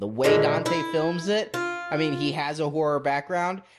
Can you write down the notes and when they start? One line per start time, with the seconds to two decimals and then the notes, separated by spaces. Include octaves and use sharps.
0.24 A#2 D3 E3 G#3
0.66 E4
1.54 F4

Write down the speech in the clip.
The way Dante films it, I mean, he has a horror background.